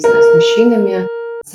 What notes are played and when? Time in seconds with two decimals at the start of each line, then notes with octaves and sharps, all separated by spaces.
0.04 A#4